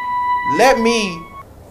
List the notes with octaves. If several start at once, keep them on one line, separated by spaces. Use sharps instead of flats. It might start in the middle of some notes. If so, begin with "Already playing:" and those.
Already playing: B5
C#6
C#6